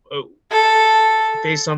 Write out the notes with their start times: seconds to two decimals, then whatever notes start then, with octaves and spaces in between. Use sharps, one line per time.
0.51 A4